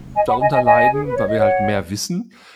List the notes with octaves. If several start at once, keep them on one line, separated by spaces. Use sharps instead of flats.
D#5 G#5
F#5 B5
D#5 G#5
D#5 G#5
D#5 G#5
G#4
B4
C#5
D#5
C#5 F#5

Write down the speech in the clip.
darunter leiden, weil wir halt mehr wissen.